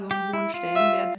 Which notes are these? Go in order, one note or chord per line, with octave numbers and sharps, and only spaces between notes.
G4
E4
F4
E5